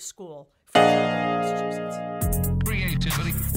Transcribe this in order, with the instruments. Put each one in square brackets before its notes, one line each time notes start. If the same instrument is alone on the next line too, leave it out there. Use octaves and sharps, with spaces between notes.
[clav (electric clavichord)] A#1 D4 F#5 [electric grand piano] G#4 D#5 F5